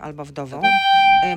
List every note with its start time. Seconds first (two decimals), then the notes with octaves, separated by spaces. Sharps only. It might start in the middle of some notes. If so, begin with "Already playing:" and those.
0.63 G5